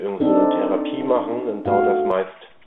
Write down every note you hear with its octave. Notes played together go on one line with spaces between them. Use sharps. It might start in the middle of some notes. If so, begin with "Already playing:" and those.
C4 D4 D#4 A4
A3 F#4 F5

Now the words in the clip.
irgend so eine Therapie machen, dann dauert das meist